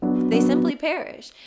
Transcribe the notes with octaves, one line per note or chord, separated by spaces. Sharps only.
F#3 B3 D4
F#3 B3 D4